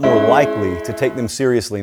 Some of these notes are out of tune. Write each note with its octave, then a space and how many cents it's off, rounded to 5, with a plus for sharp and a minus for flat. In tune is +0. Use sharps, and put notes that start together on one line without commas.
G#3 +40 C#4 -20 E4 +5